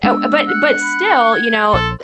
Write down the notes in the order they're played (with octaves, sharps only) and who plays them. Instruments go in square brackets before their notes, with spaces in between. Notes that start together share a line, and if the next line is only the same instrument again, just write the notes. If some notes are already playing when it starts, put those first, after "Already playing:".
[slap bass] G#3 B3 D4 [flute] E6
[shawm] F#5
[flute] B5
G#6
[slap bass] A#1 [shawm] A4 [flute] C6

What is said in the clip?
Oh, but, but still, you know,